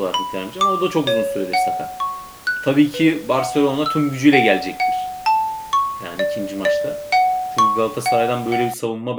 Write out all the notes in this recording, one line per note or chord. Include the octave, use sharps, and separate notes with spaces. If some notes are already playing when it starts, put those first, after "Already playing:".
B5
D6
C#5
F#5
C#6
F#6
B4
F#5
E6
F#5
F#5
A5
C#6
D5
D5
F#5
C#6
F#5
F#5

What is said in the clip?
olarak nitelenmiş ama o da çok uzun süredir sakat. Tabii ki Barcelona tüm gücüyle gelecektir. Yani ikinci maçta. Çünkü Galatasaray'dan böyle bir savunma